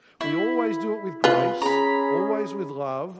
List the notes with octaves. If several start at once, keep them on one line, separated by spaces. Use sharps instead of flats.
E4
C3 F4 B4
C#4 G#4 A#5 B5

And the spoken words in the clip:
We always do it with grace, always with love,